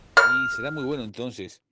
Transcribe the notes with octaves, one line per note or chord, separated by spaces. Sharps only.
F6